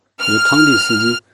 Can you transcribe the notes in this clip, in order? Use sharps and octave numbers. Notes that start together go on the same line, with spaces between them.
F6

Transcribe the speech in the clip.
比如康定斯基，